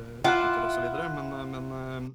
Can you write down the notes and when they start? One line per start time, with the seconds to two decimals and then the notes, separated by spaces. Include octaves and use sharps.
0.24 E4 F4 F#5 D6 F#6